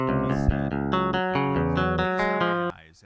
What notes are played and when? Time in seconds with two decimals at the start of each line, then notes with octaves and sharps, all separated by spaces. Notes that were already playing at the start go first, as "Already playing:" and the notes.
Already playing: C3
0.09 C#2
0.30 C#2
0.51 C#2
0.72 C#2
0.93 F#3
1.14 F#3
1.35 C#3
1.56 E2
1.77 F#3
1.99 F#3
2.19 G#3
2.41 F3